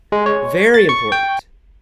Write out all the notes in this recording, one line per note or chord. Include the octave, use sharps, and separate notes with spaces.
G#3
C#5
A6
C#6
G5